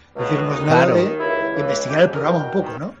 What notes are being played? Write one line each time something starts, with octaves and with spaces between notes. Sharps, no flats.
C#2 B2
D#2 D#3 D#4
D#2 D#3
C#2 C#3 E3 E4
C#2 C#3 E3
E2 B2 G4
G#4
A#4
E2 B2 G5
D#3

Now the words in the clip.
decirnos nada Claro. de investigar el programa un poco, ¿no?